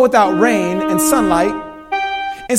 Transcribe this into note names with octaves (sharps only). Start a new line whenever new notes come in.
D#4
G5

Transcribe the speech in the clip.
without rain and sunlight. And